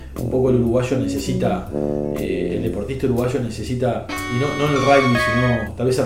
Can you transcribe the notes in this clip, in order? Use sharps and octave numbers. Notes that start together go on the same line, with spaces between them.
F1
A2
C#4
F#3
D2
F2
D4 F#4
C#6 D6
D#5 G#6 B6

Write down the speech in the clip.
un poco el uruguayo necesita, eh, el deportista uruguayo necesita, y no, no en el rugby, sino tal vez el